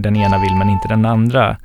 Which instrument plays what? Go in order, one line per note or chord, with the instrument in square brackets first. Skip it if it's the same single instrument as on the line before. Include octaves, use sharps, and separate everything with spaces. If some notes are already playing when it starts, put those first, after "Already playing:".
[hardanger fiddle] A4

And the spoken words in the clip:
Den ena vill men inte den andra.